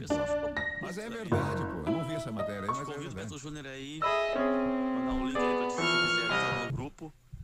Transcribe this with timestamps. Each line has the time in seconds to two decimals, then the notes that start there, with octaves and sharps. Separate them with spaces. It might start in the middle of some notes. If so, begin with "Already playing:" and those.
0.10 D4
0.57 A#6
1.32 F#1
1.87 E4
2.39 D#5
2.69 C#6
4.02 G#4 D#5 E5 B5 E6
4.36 C4 C#4 G#4
5.35 B3 G#4 D5
5.78 E3 F3 C#6 F6
6.31 C2 D#5 F6